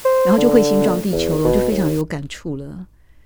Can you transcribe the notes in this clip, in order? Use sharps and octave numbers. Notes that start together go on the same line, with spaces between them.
C5
D3
E2
B2
D#2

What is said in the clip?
然后就会心撞地球了，嗯、我就非常有感触了。